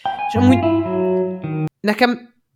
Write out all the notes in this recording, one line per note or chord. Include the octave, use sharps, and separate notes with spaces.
G5
G#5
G2
F4
E4
F#3
D#3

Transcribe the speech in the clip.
És amúgy nekem